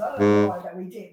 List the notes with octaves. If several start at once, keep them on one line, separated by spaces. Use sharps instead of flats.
G#2